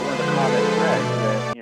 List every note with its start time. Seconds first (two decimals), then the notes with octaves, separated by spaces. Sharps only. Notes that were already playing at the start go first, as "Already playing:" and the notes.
Already playing: D3 F3 G#3 B4 C5
0.40 A4
0.91 B2 A3 D5